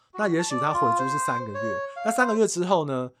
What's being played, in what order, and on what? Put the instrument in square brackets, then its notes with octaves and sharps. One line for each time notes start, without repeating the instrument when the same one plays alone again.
[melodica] F#4
A5
D5
F4
C5
C#5
F5
C5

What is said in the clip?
那也许他回租是三个月，那三个月之后呢？